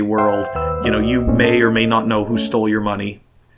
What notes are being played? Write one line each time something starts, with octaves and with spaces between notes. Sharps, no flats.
C5 E5 F#5 G5 C6
D#2 B4 E6
C2 F#4 D5 D#5
A2 C4 C#4
A4 D#5
A3 C#4